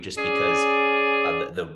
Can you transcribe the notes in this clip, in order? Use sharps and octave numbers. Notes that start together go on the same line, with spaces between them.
C#4 G#4 D5